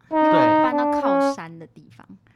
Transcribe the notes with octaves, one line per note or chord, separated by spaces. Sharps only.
D#4
D4
C#4